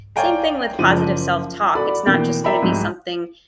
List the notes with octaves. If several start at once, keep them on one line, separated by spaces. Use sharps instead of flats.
C#5 D5 F5 G5 G#5 A#5
F#1 F3 D6 D#7
F#4 A4 D5 B5
B2 E3 A#3 G5
A#4 D5 E5 G5 A#5 B5
C2 G#2 F#3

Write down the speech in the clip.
Same thing with positive self-talk. It's not just going to be something